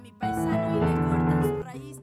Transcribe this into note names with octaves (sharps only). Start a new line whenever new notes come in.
A2 F#5
E3
A2 E5
E3
G#4
E2 A4
D3
E2
D3
G#4